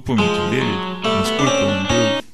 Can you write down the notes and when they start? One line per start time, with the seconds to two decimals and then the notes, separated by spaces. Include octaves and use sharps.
0.18 F3 G#3
0.61 F#3
1.04 G3 A3
1.25 B3
1.39 D4
1.47 C4 C#4
1.68 D4
1.85 D4
1.89 C#4 D#4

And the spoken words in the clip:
помните, Левий, насколько он был